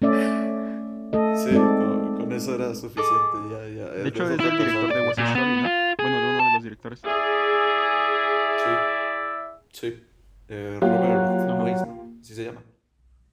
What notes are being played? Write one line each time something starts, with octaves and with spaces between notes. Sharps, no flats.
A3 C#4 D5 E5
A3 A4 D#5
G#3 C4 D#4 A4 D5
G#4 A4 D#5 D6
E4
D5
A#2
B3
F4
G#4
A5
E4 G#4 D5 E5
F#3 A#3 F4 G4